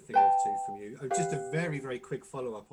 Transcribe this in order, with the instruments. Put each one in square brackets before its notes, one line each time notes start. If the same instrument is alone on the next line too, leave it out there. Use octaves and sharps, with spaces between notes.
[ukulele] B4 G5 A5
G4 B4 F5